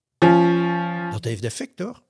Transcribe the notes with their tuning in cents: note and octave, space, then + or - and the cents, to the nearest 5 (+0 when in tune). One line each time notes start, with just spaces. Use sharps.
F3 -15 C#4 +0